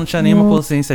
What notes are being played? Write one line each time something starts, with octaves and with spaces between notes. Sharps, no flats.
G#3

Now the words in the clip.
não tinha nenhuma consciência